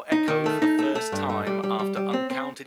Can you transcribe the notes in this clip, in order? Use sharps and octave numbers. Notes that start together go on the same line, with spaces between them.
D#4
D#3
A3
D#4
A3
A3
G2
A3
G3
G3
G3
G3
C4
C4